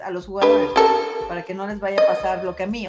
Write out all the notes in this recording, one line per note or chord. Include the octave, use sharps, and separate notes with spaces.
D4 G4 B4
G4 A4 A#4
D#5